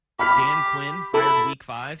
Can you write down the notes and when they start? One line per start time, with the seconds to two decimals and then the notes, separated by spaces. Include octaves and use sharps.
0.19 G4 B5 F6 B6
1.14 E4 A4